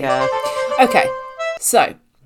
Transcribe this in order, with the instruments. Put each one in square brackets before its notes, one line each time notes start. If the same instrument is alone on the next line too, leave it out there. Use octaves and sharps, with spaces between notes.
[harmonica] D5
C5
A4
D5
C5
D5
C5
E5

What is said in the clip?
Yeah. Okay, so